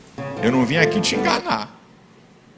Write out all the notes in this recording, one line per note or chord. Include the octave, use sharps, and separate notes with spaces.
C#3
F3 A3
C#3
F3 A3
F2
D3 G3 B3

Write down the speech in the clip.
Eu não vim aqui te enganar.